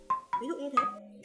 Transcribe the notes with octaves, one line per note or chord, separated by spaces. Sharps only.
C6
B5
D#6